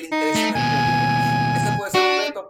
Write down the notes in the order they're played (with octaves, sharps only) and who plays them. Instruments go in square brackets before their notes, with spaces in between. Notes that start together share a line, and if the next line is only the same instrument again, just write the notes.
[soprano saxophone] D#4
[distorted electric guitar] A3
[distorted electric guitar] D#2 B2 [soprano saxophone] G#5
[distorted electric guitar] D4 [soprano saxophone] F#4